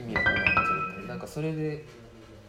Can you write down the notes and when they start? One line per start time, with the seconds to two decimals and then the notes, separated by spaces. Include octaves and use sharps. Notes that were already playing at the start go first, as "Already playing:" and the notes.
0.16 B6
0.26 G6
0.36 D7
0.47 D#7
0.57 E6